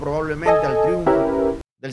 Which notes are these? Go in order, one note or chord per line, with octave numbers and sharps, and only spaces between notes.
A4 D#5 G#5
C#4 E4 G4 A#4 B4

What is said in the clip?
probablemente al triunfo del